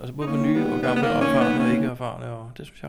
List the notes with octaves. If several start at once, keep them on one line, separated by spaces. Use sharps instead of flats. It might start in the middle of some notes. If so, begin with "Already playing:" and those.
D#4
A#3 C#4
D#3
G3 B3
G3
D#2 B3
D#3 B3
A#3
D#3
D#2 C#4
D#3 B3
A#3 C#4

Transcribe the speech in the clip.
Altså både på nye og gamle og erfarne og ikke erfarne, og det synes jeg